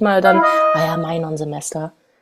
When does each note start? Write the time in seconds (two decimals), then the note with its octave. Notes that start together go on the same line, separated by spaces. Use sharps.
0.25 F5
0.34 E4
0.43 D#5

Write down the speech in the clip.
mal dann, ah ja, mein Semester.